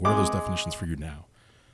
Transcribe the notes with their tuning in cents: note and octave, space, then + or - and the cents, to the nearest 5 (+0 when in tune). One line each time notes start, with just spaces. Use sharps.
G#3 +0 D6 +0